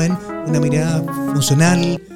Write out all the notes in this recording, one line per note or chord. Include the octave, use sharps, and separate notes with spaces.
G#3
E4
B3
E3
C#3
C#4
G#3
G#3
C#3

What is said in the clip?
en una mirada funcional,